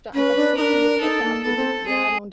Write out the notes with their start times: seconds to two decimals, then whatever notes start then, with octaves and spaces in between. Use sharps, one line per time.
0.14 C#4 B4
0.36 D4
0.57 D#4 A#4
0.61 D4
1.00 D#4 A4
1.22 A#3
1.43 B3 A4
1.57 C4
1.86 C4 G#4